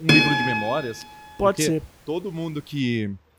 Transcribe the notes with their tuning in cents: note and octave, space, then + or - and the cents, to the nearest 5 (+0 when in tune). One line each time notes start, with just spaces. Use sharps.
G#5 +40